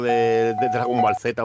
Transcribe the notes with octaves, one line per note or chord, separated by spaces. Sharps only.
F#5
F#5
F#5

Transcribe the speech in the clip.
de, de Dragon Ball Z